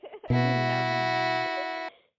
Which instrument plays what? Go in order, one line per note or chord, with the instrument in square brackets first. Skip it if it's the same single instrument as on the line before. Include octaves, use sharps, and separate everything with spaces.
[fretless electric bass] B2 [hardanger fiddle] E4 F#4